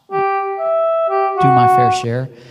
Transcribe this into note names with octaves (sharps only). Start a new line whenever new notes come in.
G4
E5
G4
F#4